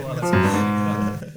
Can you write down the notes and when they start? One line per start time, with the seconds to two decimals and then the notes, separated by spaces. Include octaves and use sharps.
0.22 F3
0.33 F#2
0.43 G2
0.54 G#2